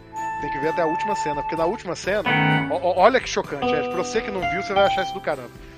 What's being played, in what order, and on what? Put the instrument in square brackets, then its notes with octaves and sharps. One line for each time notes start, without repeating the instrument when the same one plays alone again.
[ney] A5
[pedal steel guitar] D#3 A3 B3 [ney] C#4 [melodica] F#5 B5
[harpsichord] B3
F5
G5